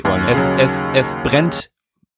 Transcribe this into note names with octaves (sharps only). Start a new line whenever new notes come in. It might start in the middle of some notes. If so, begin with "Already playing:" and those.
D#2
C#3 F#3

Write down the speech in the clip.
vorne. es, es, es brennt